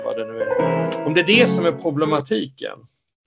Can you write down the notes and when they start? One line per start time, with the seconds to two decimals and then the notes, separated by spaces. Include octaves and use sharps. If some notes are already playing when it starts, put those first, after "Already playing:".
Already playing: C#5
0.40 C5
0.51 B4
0.59 C3 E3 G#3 C#4 E4 A#4
1.32 C#3 F#3 A3
2.04 D#3 G#3 A4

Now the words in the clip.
vad det nu är. Om det är det som är problematiken,